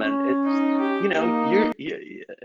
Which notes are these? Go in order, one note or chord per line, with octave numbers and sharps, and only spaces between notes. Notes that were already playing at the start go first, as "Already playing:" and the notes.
Already playing: C#4
D#4
G4
A#3 D#4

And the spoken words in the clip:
And it's you know you're you,